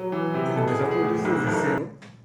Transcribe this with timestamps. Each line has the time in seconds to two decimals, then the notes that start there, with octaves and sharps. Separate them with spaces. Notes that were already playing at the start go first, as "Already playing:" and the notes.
Already playing: F#3
0.12 E3
0.34 C3
0.56 B2 A4
0.67 G#4
0.79 E2 G#4
0.91 G#4
1.02 A2
1.25 B1
1.47 F#1 A4